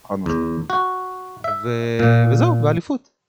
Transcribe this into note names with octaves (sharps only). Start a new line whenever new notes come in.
E2
F#4
E5
A#2